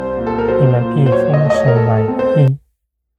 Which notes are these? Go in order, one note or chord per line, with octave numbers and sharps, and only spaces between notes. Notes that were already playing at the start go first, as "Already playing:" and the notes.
Already playing: C2 C5
A#2
A4
A#4
F#3 C5
A#2
C5
F#3 C#5
D#5
A3
D#5
C#5
A#4
A3 A4
A4
C4
C5